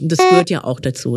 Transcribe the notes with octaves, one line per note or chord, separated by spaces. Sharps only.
F#4